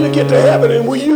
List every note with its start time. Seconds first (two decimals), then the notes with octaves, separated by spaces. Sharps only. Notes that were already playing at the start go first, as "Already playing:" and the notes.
Already playing: C#3